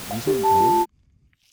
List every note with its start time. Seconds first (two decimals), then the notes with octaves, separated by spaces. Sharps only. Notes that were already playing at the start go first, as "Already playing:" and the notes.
0.11 F5
0.27 G4
0.44 A5
0.60 F4